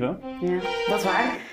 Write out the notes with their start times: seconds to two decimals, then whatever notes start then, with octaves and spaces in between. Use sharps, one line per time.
0.21 C4
0.59 A#4 B4 G5
1.03 E4 A5 D6